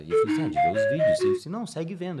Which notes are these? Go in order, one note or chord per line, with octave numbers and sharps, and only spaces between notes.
A4
D#4
F5
C#5
D#5
F#4